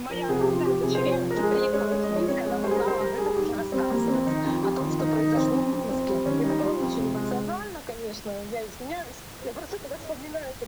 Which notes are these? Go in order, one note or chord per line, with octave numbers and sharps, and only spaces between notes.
F3 A#4
C3 G#4
G4
F3
F4
F3 G4
C3 G#4
C5
F3
C#5
F3
A#4
G#3
G#4
G#3 C5
G#3 C#5
G#3 C#5
D#5
F3
C#5
F2 C#5
G#3 C#5
G3 C5
G#4
A#4
G3
C5
G3 A#4
G3 G#4
G#2 G4
G3
G3 C4
G3 A#3
F2 C4
D#3 D#4
F2 F4
F2 G4
D#3 F4
D#3 D#4
D#3 D#4
F2 C4
F2
F2
F2 C4
G3
D#3 C#4
G3 D#4
G3 F4
F2
C3
G#3